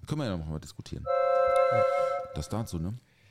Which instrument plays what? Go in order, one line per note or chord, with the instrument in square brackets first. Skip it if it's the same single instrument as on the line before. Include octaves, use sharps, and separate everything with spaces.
[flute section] C5 C#5 F5 E6